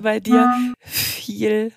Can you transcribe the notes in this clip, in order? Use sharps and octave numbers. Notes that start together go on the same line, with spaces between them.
B3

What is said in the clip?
bei dir viel